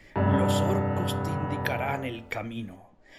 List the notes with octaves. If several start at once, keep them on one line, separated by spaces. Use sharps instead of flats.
F1 G2